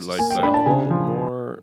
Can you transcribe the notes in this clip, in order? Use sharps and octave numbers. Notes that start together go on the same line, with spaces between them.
A#3 G#5
G5
D4 B5
A5
C#3 G#5
F3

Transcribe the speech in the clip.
like like sell more